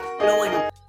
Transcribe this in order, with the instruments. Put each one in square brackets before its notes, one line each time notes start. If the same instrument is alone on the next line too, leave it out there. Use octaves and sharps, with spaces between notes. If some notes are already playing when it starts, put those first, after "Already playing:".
Already playing: [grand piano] F#4 A#4
[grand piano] D#4 G#4 [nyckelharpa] D#5
[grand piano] A#4
D#4 G#4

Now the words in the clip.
pero bueno,